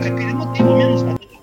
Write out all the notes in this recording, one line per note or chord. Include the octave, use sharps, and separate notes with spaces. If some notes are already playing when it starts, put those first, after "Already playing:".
Already playing: A#2 F3 C4
A#2 F3 C4